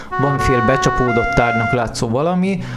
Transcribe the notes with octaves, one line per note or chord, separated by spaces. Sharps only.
F#4
F#4
F5